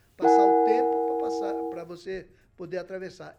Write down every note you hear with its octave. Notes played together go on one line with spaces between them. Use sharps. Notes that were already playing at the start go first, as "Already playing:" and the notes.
E4 A#4 F#5 G#5